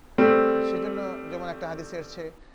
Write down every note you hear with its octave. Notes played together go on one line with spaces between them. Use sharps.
G3 A3 C4